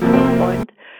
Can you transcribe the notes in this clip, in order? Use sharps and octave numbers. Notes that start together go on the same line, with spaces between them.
F2 C3 F3 A#3
C4
A#3